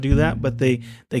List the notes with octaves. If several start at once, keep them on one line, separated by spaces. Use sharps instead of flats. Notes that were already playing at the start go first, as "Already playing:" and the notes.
A#2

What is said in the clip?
do that, but they they